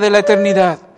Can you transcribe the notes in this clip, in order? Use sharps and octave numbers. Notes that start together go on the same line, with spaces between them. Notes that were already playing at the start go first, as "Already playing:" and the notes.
D5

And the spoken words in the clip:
de la eternidad.